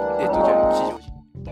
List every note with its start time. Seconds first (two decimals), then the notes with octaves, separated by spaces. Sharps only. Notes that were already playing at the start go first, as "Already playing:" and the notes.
Already playing: E3 G3 A#3 D4
0.28 A#2 F3 G#3 C4 D#4